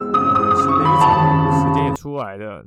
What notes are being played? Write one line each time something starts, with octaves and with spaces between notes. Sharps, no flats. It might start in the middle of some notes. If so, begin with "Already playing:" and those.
Already playing: G#3 B3 E6
C#3 D#6
G#3 D#6
D#6
C#3
C#6
D#2
B5
D#2 A5
C#3
C#3
C#3